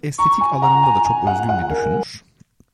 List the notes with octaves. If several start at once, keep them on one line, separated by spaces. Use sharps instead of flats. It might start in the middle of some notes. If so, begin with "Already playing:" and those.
A#5 C#6
G#5
F#5 A#5
G#5
G#5
F#5
F#5
A#4